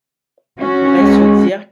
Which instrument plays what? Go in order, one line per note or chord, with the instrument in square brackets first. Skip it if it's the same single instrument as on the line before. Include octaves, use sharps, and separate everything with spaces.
[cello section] C#4 F#4
[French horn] G#3